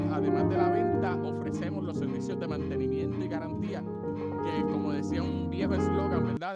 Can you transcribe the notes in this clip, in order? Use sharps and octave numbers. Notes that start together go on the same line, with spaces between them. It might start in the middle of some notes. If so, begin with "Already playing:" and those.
Already playing: G#2 F3 G#3 D4
G4
F4
G#2 F3 G#3 D#4
F4
G4
G#2 D#3 A#3
G2 D#3 G#3
C3 G3 A#3 G#4
A#4
G#4
F2 C3 D#3 G3 A#3 G4
G4
A#2 G#3 D4
D#4
D#4
G#2 F3 G#3 G#4
A#4
G#4
G2 D3 G#3 A#4
A#4
A#4
G#4
G2 D#3 G3 A#3
F2 D#3 A#3
F2 D#3 G3 A#3
G#4
G4
A#2 G3 A#3 G#4